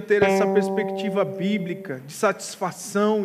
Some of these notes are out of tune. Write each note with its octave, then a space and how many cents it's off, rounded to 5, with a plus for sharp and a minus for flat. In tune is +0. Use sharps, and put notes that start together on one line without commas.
G3 -25